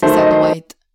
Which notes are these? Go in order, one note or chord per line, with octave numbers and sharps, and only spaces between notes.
D#3 F#3 A3 C5
D#5
C5